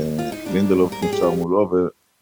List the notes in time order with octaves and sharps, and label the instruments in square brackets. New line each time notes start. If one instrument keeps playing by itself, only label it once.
[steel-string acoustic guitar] F4
D#4
G#2 G3 A#3 D4
A#4
G#4
G4
F4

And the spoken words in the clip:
גלינדלוף נשאר מולו